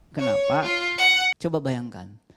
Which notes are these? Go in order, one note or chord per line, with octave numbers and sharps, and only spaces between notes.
C#5
F4
F#5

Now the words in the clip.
Kenapa? Coba bayangkan,